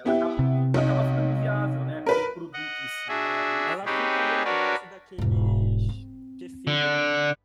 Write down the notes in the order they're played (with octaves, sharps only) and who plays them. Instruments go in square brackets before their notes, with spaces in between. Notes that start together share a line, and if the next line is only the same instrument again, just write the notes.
[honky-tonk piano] B3 E4 G4
[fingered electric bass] C3
[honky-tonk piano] B1 D#4
A#4 B4 B5
[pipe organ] D#5 F#5
D4 F#4 G#4 E5
C4 D#4 G4 G#4 B4 C#5
D4 F#4 A#4 B4 C#5 D5
[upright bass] E1 G#2
C4
[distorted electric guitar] D3